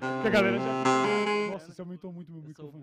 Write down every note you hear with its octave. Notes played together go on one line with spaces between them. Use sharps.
C3
A#2
C3
C3
G#3
G#3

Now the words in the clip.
todo que a galera já fica fica na. Nossa, você aumentou muito meu Eu sou o microfone.